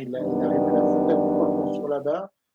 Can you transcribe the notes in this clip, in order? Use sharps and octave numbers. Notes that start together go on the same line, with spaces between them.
F#2 D#3 G3 B3 D4